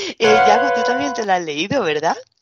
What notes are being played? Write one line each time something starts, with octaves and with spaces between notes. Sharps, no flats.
B4 C#5 F5 F#5 C6